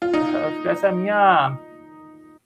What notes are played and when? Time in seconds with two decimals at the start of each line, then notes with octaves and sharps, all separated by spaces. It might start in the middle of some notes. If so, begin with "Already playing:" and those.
0.02 F4
0.14 D#4